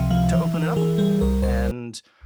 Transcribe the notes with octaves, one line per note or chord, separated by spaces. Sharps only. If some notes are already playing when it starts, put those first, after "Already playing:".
Already playing: C#2 C3 F3 E5 F5 G5
F3 F5
E3 E5
E3
A#4
E3 G#4
G3 G#4
C2 A#4
C2 C5